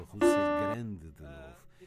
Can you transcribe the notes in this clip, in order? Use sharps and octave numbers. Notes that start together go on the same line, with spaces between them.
D4 F4